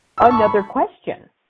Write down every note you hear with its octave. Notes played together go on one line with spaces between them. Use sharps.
E6
A5
C#6
B5